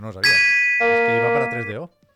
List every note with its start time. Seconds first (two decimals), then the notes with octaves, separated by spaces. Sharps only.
0.24 G#6 B6 D#7
0.80 A#3